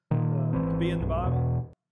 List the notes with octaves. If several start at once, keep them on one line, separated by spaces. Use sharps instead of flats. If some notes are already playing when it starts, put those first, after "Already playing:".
A#2 D#3
G#1 E3 C4
B1 G2
E2 B2